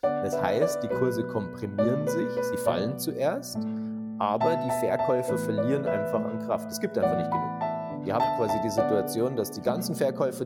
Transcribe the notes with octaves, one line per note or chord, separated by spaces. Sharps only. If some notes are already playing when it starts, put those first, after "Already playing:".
D3 B3 D5 F#5
B4 E5
D5
B2 F#3 B3 B4
B2 A3 D5
B4
B4
B2 F#3 B3 D5
A2 A3
B2 B3 E5 A5
E5 A5
E5 A5
A2 E3 B3 B4
D5
B4 E5
A2 A3
A2 E3 B3 D5 F#5
F#5 B5
E5 A5
D3 B3
E5 A5
E5 A5
D3 B3 D5 F#5
B2 F#3 A3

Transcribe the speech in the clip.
Das heißt, die Kurse komprimieren sich, sie fallen zuerst, aber die Verkäufer verlieren einfach an Kraft. Es gibt einfach nicht genug. Ihr habt ja. quasi die Situation, dass die ganzen Verkäufer,